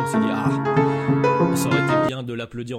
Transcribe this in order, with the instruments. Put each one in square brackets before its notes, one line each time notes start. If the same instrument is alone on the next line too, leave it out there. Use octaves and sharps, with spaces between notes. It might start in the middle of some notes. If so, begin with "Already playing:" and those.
Already playing: [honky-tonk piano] C#3 [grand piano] A#4
[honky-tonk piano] A3
C#3
[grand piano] G#4
[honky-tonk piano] C#3 [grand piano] A4
[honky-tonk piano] C#3
[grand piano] B4
[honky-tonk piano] F3
[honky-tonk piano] C#3 [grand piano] F4
[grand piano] D#4